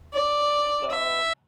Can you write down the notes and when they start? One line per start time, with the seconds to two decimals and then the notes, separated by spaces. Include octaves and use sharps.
0.14 D5
0.91 E5